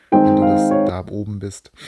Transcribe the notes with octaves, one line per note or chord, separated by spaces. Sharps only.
D#3 G#3 C4 D#4 G5
F5
C#5